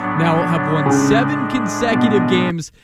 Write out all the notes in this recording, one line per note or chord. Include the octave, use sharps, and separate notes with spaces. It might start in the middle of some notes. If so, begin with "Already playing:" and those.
Already playing: A2 F#3 B3 D4
A2 C#3 G#3 D4
B2